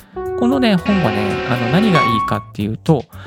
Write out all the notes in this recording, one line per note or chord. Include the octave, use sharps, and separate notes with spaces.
F#4
C4 C#4
C#6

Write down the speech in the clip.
このね、本はね、あの何がいいかっていうと、